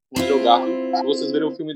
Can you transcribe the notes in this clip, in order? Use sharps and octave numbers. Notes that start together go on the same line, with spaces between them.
C4 E4 F4